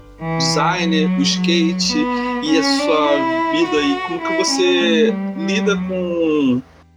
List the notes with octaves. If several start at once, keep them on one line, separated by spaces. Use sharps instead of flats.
E3
F#3
F#3
B3
C#4
D4
E4
F#4
E4
C#4
A3
G3
G3
F#3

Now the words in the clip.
design, o skate e a sua vida e como que você lida com